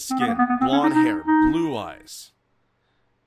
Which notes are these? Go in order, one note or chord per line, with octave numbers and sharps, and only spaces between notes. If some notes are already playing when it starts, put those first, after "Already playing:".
C4
B3
A#3
B3
B3
C4
C#4
D#4
D#4
D#4